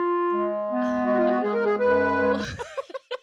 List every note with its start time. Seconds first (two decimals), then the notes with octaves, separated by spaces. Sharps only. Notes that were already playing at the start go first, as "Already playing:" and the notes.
Already playing: F4
0.30 G#3
0.68 B3
1.05 G#3 F#4
1.17 F4
1.29 F#4
1.43 G#3 G#4
1.53 A#4
1.65 G#4
1.80 F#2 B4
2.17 G#3